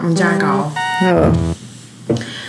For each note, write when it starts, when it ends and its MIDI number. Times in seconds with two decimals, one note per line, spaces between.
0.16 0.61 55
0.76 1.10 78
0.76 1.10 82
1.17 1.53 40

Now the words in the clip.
我们家糕。呃，